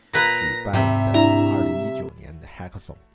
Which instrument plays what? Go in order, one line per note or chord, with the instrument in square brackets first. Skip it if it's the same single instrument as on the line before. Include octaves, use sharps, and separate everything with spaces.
[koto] A#2 B4 A#5 [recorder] A#6
[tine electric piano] G#2 [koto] C3 G3 [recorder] E5
[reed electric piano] D4 E4 [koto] A#5